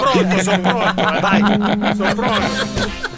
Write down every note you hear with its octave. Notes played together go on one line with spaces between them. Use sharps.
F#3
G#3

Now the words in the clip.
Sono pronto, sono pronto. eh, Vai, sono pronto.